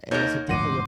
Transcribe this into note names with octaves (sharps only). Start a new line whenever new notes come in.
D#2 D#4 A#4 C#5 G6
D2 G#2 F3 F#5 C6 D6 A#6 D#7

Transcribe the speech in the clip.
en ese tiempo yo